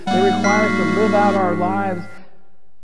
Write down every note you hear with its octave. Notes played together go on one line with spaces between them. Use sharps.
G#2 G3 A#3 F#5
F#4 F6 B6 C7